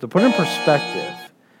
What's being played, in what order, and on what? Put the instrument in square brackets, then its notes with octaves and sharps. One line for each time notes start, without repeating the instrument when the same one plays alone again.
[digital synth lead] F3 [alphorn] A#3 [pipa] D#4 F4 D5 [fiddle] F#5 G#5